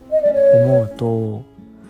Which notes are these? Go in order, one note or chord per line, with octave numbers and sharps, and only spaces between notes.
D#5
D5
C#5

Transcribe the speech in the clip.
思うと